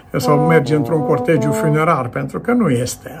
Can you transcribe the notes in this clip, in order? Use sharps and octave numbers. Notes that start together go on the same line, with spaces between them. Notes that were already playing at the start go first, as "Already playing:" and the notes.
B3
A#2
B3
A3